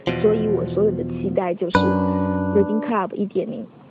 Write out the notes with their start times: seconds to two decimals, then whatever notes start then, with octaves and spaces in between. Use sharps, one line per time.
0.07 E2 B2 F3
1.75 F#2 D4 B4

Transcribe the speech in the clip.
所以我所有的期待就是 Reading Club 一点零，